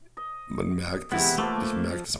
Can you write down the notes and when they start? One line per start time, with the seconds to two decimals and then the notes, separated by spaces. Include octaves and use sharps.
0.17 D#5
1.12 C3 E3 G#3 B3 E4 F#5
1.38 F3 A3 A#3 A4 B4 D6
1.90 F3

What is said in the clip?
Man merkt es, ich merke das